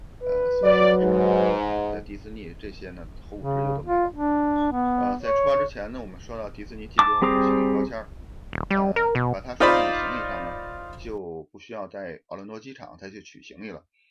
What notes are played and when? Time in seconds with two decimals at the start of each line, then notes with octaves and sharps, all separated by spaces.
0.20 B4
0.63 F#3 D5
1.02 G#2
3.38 C#3
3.86 F4
4.13 D4
4.72 B3
5.23 C#5
6.99 A5 D6
7.22 G3 C4 G#4 A#5 D6
8.53 D#1
8.70 G3
8.96 A#4
9.15 B2
9.60 D#4 F4 C5 D5 F5 B5